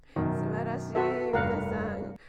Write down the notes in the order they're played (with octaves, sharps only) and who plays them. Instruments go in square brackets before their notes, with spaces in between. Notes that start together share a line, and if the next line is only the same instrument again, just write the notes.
[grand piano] F#2 B2 D#3
[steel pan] F#4 A4 E5
[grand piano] F1 G2 [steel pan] A#4 F5 F#5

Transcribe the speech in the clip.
素晴らしい皆さん。